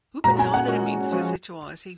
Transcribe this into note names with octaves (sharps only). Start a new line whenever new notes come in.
A#2 G#3 C#4 F#4 A#5
G#5
F#5
A#2 G#3 C#4 F#4
F3 G#3 C#4 F#4